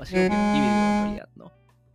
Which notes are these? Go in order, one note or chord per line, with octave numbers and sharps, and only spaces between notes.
F#3
G#3